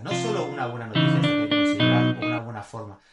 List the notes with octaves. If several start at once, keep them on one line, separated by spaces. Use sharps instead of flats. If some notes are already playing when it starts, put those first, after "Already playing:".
C3 F3 F4
C#3 E3 D#4
D4
D4
B2 F#3 D#4
D#4